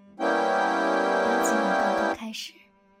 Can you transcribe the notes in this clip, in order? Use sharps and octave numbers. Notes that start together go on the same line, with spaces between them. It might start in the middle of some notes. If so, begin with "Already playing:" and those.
G3 A#3 B3 C#4 E4 G5